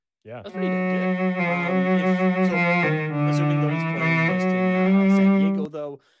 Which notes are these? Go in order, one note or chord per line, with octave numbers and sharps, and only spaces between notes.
F#3
F3
F#3
F3
D#3
D3
E3
E3
F#3
G3